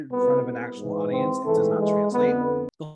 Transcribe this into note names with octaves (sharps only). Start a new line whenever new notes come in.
C2 B2 B3
G#2 E3
C4
G#2 E3 A3
G#3
F2 D3 B3